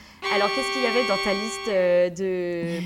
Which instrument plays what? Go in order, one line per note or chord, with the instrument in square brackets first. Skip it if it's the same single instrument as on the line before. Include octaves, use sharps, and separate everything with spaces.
[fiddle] G4 C#6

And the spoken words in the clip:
Alors, qu'est-ce qu'il y avait dans ta liste euh, de.